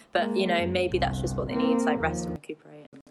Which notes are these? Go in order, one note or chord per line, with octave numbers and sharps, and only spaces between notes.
G#3 A#3
F#2
G1 C2
A#3 C4
D#2 F3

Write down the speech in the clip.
But you know, maybe that's just what they need, like rest and recuperate.